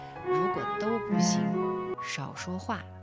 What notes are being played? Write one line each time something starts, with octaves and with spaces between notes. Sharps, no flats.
F#4
G#4
F3 G#3
F#4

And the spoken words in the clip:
如果都不行，少说话